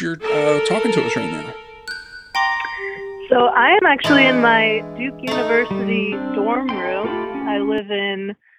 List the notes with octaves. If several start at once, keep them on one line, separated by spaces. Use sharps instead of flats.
A4 A#4
F#6 G6
G5 A#5 C6 D6
G4
E3 G#3 D4 E4
A3 D#4
G3
C4 D4
A4 D#5 G5 C6
A3 F4 G4 A5 B5
C#4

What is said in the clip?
you're uh, talking to us right now? So I am actually in my Duke University dorm room. I live in